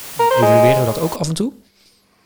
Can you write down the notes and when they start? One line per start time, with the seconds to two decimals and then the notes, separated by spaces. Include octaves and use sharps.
0.20 A#4
0.31 C5
0.42 G#3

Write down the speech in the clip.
En evalueren we dat ook af en toe?